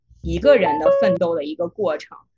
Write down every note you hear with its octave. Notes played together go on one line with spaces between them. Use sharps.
C#2
A4
A5
C#5